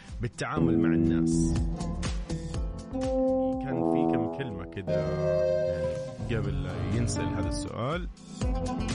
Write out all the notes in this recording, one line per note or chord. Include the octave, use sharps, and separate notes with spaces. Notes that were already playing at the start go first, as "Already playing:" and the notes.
E2
C4
E2
D#3 F#3 C5 D#5
E1 C#3
A#1 F#2
D4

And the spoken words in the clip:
بالتعامل مع الناس. كان في كم كلمة كده يعني قبل ينسل هذا السؤال.